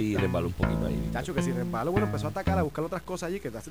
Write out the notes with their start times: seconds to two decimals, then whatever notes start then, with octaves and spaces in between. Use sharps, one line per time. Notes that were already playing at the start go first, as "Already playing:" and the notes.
0.18 B2
0.62 A1
1.38 F3
1.96 G#2
2.47 F2